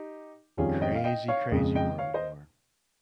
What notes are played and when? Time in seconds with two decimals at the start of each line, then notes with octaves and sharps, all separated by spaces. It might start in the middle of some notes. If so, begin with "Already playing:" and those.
Already playing: D#4 G4
0.57 F2 D#3 G3 C#4 F4 G#4
0.81 D#5 G5
0.95 F5
1.04 D#5 G5
1.28 C#5 F5
1.52 F2 C#3 G#3
1.75 D#5 G5
1.98 C#5 F5
2.14 C5 D#5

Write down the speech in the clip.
crazy, crazy world, Lord.